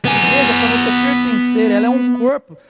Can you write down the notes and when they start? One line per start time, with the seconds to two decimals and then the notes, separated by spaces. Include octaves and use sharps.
0.05 B3 G#5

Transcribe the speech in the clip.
Igreja é para você pertencer, ela é um corpo.